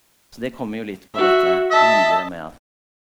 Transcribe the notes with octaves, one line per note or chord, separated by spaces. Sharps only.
F#4 E5
D#5 E5 A5